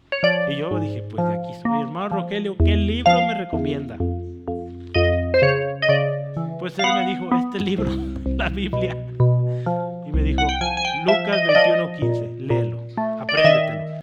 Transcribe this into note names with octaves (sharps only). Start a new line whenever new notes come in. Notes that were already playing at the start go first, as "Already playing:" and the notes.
C#5
F3 D5
G#2
F3
A#3
F3
E2
F3 F5
E2
F2
F2
F2 D#5
C5
C#3 C#5
D#5
C#3 D5
E3
F5
B3 F#5
B3
C2
C2
B2
B2
F3
C2
F#5
G5
F3 G#5
G#5
G5
F3 E5
D#5
D5
F3 D#5
A#2
A#2
A3
D5
D#5
D#3 E5